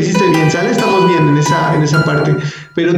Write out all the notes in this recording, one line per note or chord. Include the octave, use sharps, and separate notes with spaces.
B4
G4
B4
B5
F6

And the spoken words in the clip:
hiciste bien, ¿sale? Estamos bien en esa, en esa parte. Pero